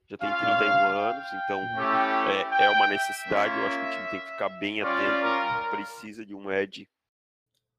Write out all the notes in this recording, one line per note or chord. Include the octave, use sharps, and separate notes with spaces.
C#4 F4 F5
G5
A3 C#4 E4 G4
G5
E5
A#3 C#4 F4
G3 C#4 F4 D5
A#4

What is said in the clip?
Já tem 31 uhum. anos, então uhum. é, é uma necessidade. Eu acho que o time tem que ficar bem atento. Precisa de um Ed.